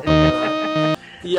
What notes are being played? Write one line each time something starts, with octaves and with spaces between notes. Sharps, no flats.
D#2 D#3 D#4
D#3